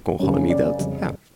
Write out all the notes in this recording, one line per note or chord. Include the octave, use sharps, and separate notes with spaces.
F#2 C#3 C#5
D5
F2 C#3